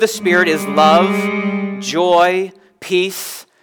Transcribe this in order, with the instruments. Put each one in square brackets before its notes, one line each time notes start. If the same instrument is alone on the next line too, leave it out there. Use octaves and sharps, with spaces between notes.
[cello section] G3 G#3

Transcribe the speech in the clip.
the Spirit is love, joy, peace,